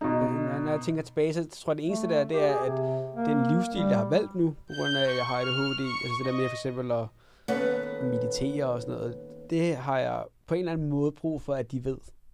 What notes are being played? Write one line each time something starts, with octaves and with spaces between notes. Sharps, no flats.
B2 D#4
A3
G4
G#4
C3
A#3
G3
G6
C#6
F6
C#6
D#5
D#2 B3 C#4 A4 B4 F#5